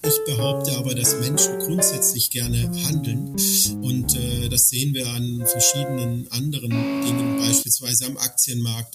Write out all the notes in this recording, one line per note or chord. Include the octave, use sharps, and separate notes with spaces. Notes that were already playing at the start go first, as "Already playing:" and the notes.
A4
C#3 C#4
G#3 E4 A4
F#3 G4
F4 D5 D#5
A#1
F3
C#3
G3
G#2
D2
F#1
F4 C5
C#4 E4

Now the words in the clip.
Ich behaupte aber, dass Menschen grundsätzlich gerne handeln. Und äh, das sehen wir an verschiedenen anderen Dingen, beispielsweise am Aktienmarkt.